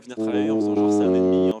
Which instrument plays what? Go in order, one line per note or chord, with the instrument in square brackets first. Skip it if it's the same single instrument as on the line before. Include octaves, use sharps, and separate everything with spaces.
[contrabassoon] A2
G#2
A2
G#2
G#2
F#2